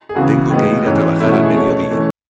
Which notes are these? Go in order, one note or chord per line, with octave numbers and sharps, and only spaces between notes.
G#4
C#2 C#3 E3 B3 F#4
A2 G#3 B3
G#2 E3 G#3 C#4
B2 A3 C#4 E4
F#4
G#4
B2 A3 C#4 C#5
E3 A3 C#4